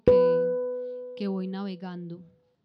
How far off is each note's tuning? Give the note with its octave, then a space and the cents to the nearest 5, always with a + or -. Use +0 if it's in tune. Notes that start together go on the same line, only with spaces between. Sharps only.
B4 +15